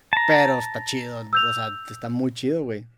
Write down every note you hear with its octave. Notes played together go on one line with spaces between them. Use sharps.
A5 A#5
E6 G6 F7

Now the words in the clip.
Pero está chido. O sea, está muy chido, güey.